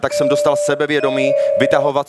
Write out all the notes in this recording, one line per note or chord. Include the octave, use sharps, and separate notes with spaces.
D5
D#5
D5
C#5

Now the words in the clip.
tak jsem dostal sebevědomí vytahovat